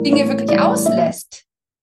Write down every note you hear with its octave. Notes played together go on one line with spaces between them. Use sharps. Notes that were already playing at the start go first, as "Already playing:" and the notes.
Already playing: A2 E3 G3 A#4
A2 C#5
E3 G3 D5
A#2 E5